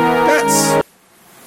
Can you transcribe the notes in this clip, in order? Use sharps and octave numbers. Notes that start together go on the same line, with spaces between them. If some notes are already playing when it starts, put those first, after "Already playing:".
Already playing: E3 B3 A#4
D#3 G#3 C#4